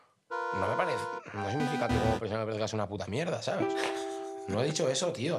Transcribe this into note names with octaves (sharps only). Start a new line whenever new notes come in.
F4 A#4 B4
G5
B3
D#2 A#2 B3
E4 G4